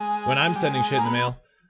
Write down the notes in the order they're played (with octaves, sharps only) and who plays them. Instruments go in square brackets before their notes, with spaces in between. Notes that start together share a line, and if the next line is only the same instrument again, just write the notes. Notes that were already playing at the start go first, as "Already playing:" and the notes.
Already playing: [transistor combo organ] G#3
G#3
G3
G#3
A#3
B3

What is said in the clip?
when I'm sending shit in the mail.